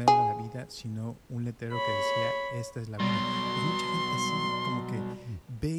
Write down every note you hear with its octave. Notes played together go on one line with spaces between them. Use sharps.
G#4
C#5 B5
B2 F#3 G3 C6